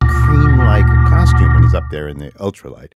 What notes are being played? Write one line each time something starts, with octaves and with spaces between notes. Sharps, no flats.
D2 A#2